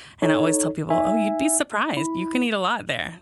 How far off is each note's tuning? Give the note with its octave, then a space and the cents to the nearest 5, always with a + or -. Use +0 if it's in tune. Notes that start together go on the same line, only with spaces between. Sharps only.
D#4 +0 A4 +0 C#5 +0
D#4 +20 E5 +0 G#5 -15
E4 -20 B5 +0